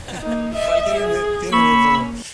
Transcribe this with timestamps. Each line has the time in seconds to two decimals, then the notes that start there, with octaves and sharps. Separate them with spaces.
0.19 A#3 D#4
0.54 D#5 E5
0.95 G#4
1.52 A#3 C#4 B5 C#6 E6